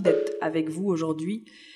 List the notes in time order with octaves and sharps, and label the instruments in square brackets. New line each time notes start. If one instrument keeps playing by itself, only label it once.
[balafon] F4 G#4 A4 C#5 D5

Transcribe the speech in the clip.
d'être avec vous aujourd'hui,